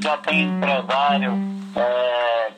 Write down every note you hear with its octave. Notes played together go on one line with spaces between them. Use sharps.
F#3
G3